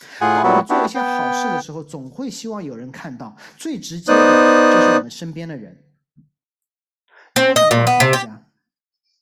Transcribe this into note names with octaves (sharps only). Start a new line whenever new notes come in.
A2 F4 G#4 F#5 G#5
A#2 F#3 G3 B3 E4 F#4
B3 D4 E4 F#4 G4
B3 G5
B3 D#4 C5 D5 D#6 F#6
C4
D#5
A#2
B3
C3
G4